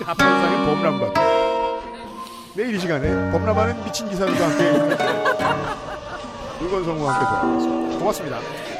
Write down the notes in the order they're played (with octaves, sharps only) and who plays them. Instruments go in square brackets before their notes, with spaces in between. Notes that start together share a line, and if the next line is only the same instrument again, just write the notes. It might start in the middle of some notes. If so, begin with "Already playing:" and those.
[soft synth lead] G3 [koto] C#4 [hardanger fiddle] F#4 A#4 [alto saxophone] D5
[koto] E4 [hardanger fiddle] A#4 C5 [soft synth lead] A#5
[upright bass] F#2 [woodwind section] C#4 A#4
[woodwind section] A#4 G5
[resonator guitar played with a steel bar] C4 [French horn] D4 [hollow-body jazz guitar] D5 D#5
[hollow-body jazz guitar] C#3 E3 [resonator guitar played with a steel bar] D5
[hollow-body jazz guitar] A3 G#4 [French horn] D#5 [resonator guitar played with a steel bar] F#5
[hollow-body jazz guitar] F#2 A2 D3 [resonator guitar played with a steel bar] C#4
[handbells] G5 B5 D#6 F6 F#6
B3 E4 G4